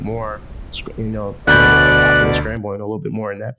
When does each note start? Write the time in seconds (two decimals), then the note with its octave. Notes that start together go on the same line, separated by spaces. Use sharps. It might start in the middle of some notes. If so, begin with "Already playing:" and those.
1.47 D2 B2 D5 B5 F#6 G6